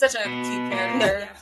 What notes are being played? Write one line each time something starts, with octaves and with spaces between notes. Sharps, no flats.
B2 B3
A#2 A#3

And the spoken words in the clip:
such a cute character. yeah,